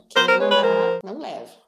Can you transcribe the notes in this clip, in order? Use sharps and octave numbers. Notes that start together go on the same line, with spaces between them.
B3 A#4 C5
A#4 C5
G#3 B4 C#5
B4 C#5
F3 A#4 C5